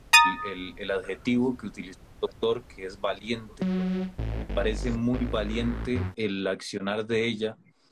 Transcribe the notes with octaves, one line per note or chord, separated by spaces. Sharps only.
A#5 D#6 A6
F#3
A1
G1
A1
G#1
A1
F#2